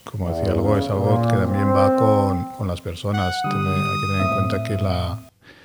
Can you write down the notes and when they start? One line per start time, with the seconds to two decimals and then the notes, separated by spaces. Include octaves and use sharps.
0.21 E2
0.61 C#3
0.98 A#2
1.44 C4
3.13 F#5
3.44 D3 G3 D#6
4.20 A2 C4 E5